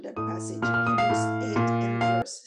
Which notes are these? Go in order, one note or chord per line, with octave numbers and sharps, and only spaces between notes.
A2 D#6
A#2 F6
F6
D#6
F5
A2
A#2
A#2 F5